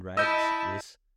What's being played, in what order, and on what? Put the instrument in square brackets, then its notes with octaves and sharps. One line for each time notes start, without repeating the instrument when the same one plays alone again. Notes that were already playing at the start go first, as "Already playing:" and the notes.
[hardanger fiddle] E4 A5 [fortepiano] D#5 [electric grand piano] E6 G6